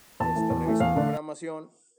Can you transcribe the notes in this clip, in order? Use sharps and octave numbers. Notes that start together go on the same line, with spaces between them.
E2 A5
E3 A3
E2
E3 A3
E2 F5
D3 A3 D4